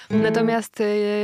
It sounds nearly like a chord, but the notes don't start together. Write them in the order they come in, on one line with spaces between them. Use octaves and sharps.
G#3 A3 A4 E3